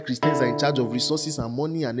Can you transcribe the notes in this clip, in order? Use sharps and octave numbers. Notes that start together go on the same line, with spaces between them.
D3 E4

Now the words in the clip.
Christians are in charge of resources and money and